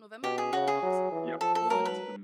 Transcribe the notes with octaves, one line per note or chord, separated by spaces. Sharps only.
B2 G4
G#4
C#3 F#4
G#4
F#3
E3
F3 A4
A4
F#3 A#4
B4